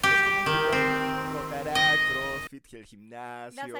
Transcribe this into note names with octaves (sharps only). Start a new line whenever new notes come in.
G4
D#3
C4
D#5